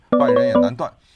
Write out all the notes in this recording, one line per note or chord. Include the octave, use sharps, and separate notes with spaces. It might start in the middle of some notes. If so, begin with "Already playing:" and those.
B3 D5
C#5
B4
C#5
B3 B4 D5